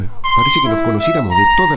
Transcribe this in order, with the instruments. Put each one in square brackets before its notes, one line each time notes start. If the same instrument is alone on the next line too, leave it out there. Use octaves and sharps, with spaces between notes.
[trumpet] C6
E4
E5
A#5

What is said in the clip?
¿eh? Parece que nos conociéramos de toda